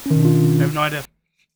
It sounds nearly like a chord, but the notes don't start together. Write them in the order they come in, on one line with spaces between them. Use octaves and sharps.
C#4 D#3 B2 D4 F4